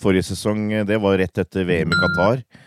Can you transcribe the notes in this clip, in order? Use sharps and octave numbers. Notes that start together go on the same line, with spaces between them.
F#2 D#3 F3
F6